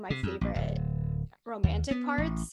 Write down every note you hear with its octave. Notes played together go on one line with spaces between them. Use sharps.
C3
F2
A#1
D1
D#2
B3
A1